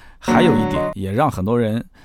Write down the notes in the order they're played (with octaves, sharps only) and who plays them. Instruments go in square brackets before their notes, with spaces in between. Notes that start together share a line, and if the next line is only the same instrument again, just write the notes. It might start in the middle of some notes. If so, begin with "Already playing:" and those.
[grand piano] D3 F#3 [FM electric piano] A#3
[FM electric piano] D#5 C6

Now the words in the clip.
还有一点也让很多人。